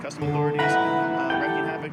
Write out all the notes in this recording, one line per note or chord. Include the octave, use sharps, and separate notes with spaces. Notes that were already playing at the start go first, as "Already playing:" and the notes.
D3 A4
D#4 E4 B4 F#5 A#5 B5
G4 A4 G5